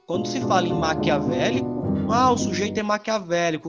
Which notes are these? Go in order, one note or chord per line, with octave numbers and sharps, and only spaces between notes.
B2 G#3 D4 F4
B2 G#3 D4 F4
D#2 D3 G#3 D4 F4
D#2 D3 G#3 D4 F4
B2 B3 D4 F4
B2 B3 D4 F4
G1 F2 D#3 G3
G1 F2 D#3 G3
G2 F3 B3 D#4